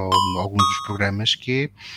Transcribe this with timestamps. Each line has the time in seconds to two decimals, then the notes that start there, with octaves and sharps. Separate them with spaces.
0.12 B5 C6
0.59 C#6 D#6